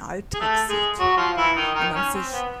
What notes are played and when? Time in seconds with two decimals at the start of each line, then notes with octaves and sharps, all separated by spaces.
0.34 G#4
0.40 A3 A4
0.69 G#3 G#4
0.99 F#3 F#4
1.17 F3 F4
1.37 E3 E4
1.56 D#3 D#4
1.75 D#3 D#4
1.95 C#4
2.14 C4
2.33 B3